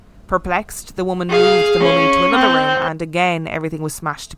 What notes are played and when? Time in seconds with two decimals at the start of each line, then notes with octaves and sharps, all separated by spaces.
1.29 G#4 F5
1.80 C#4
2.34 C4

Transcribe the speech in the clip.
Perplexed, the woman moved the mummy to another room and again everything was smashed to